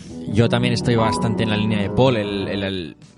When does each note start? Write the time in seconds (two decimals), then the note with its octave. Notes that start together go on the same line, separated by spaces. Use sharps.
0.09 E2
0.27 D3
0.44 F#3
0.63 D3
0.80 E2
0.98 E2 B5
1.16 F#3
1.34 E2
1.52 F#3
1.71 G#2
1.88 G#2
2.06 G#2
2.24 G#2
2.41 G#2